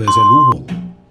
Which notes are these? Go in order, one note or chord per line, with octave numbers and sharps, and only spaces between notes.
C6